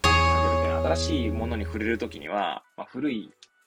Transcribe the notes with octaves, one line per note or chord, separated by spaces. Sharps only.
E2 G#4 C#5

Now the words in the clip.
先ほど言ったように、新しいものに触れるときには、まあ、古い、